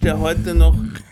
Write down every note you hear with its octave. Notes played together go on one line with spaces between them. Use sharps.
G#2
G#3
A2
B1
A2